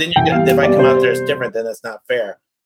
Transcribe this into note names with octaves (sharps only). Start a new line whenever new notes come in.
E3 G5
G3 B3 F5
C3
G3 B3 D5
C3 C5